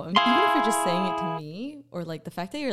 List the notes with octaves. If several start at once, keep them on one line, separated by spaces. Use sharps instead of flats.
E4 G#4 F5 C6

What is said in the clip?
And even if you're just saying it to me, or like the fact that you're